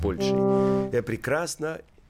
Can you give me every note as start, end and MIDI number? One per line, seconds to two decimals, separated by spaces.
0.19 0.86 48
0.19 0.86 55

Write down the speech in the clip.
Польшей. Я прекрасно